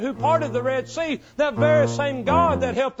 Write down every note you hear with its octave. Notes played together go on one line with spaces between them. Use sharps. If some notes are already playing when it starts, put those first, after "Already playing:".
A#2
A#2
F2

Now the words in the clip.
who parted the Red Sea. That very same God that helped